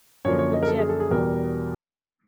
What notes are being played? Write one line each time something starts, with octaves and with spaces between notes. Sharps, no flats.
F#2 D3 F3 A#3 C#5
C#5
D#5
A#4
A4
G#4
A4
G#4
E2 B2 G3 A#4